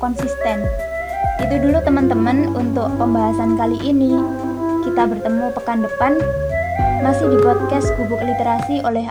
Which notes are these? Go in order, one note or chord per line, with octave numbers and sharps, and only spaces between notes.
C#5
C#5
E5
C#5
E5
E5
F5
G5
F5
E5
C#5
C5
C#5
F4
F4
E4
C#4
E4
C#4
C#4
C4
C#4
E4
E4
C4
C4
E4
E4
F4
C5
C#5
E5
F5
G5
F5
C#5
G#4
G4
C4
G#4
E5
E5
E5
G5
F5
G5
F5
F5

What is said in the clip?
konsisten. Itu dulu teman-teman untuk pembahasan kali ini. Kita bertemu pekan depan masih di podcast Gubuk Literasi oleh